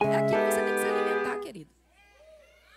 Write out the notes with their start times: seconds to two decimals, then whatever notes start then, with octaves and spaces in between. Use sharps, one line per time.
0.01 C#3 G#3 E5 G#5
0.33 B3 D#4 G4 A4
0.84 G#4